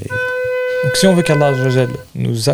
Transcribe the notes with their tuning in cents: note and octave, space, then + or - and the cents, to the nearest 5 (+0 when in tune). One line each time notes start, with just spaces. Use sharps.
B4 +35